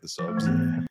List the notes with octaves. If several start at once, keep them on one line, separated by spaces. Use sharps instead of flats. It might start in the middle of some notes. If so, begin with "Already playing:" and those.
F3
A3
E3
B3